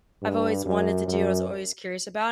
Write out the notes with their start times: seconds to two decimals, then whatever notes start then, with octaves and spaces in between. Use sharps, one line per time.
0.23 G2
0.66 F#2
1.08 F#2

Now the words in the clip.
I've always wanted to do. I was always curious about.